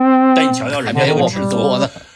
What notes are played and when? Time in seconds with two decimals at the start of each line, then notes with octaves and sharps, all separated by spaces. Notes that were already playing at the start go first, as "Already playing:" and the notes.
Already playing: C4
0.94 D3
1.06 D#3
1.18 F3
1.29 G3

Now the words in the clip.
但你瞧瞧人家这个制作呢，